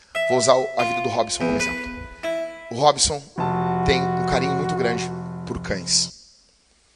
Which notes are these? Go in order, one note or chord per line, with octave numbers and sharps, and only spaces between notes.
E5
F4
E2
B4
E4
F1 F#4 A5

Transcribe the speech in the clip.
Vou usar a vida do Robson como exemplo. O Robson tem um carinho muito grande por cães.